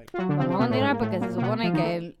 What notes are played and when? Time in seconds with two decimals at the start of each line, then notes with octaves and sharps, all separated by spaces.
0.14 F4
0.18 F#3 F#4
0.29 D3 D4
0.39 C3 C4
0.49 C3 C4
0.59 B2 B3
0.70 A2 A3
0.80 G#2 G#3
0.92 A#3
1.01 A2 A3
1.21 A#2 A#3
1.38 A#3
1.42 B2 B3
1.63 F3 F4
1.74 D#3 D#4
1.84 A3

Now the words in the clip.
a ir bien. Vamos a continuar porque se supone que él